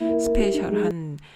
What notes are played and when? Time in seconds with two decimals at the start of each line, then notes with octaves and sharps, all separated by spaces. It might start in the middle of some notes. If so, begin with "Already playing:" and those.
Already playing: A#3 E4
0.09 A#4
0.24 A#4
0.39 G4
0.54 D#4
0.68 G#3